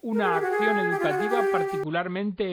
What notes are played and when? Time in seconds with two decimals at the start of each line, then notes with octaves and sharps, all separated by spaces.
0.13 A#4
0.22 G#4
0.32 G4
0.42 F#4
0.51 G#4
0.90 G4
1.00 F4
1.09 F#4
1.18 G#4
1.29 G4
1.67 G4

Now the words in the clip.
una acción educativa particularmente